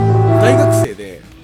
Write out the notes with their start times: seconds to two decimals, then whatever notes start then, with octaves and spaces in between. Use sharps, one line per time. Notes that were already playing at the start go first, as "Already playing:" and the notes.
Already playing: A2 E3 A3 G4
0.10 F#4
0.23 F#4
0.27 E4
0.45 F#4